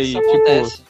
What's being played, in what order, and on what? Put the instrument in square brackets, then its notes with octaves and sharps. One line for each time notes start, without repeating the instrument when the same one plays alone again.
[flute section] A4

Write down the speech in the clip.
isso E tipo. acontece.